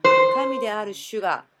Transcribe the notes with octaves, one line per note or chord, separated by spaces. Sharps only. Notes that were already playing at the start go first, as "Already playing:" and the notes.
C5